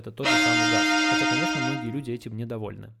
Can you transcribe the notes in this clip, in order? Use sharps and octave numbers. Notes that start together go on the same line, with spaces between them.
D#4 F5